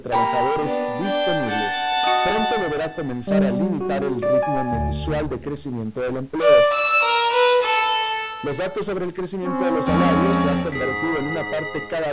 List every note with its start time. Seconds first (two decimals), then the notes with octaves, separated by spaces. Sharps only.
0.12 A#3 G4 A#5 B5
0.61 B3 D4
1.02 D4 G5
1.48 F#5 A5
2.03 F#4 D#5
3.27 G3
3.81 F#4
4.23 D5
4.43 G#5
4.72 D2
6.41 D5
6.73 E6
7.03 A#4
7.32 B4
7.62 A4
9.43 C4 C#4
9.87 E2 F3 G#3 A#3 C4 C#4
10.72 G#2 G#4 B6